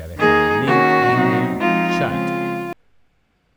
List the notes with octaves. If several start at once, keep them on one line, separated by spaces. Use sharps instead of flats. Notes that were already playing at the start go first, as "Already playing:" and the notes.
D#3 A#3 D#4 G#4
D#3 A#3 C#4 F#4
C3 F#3 C4 D#4
F3 G#3 C4 D#4 F4
C#3 F3 G#3 C4 F4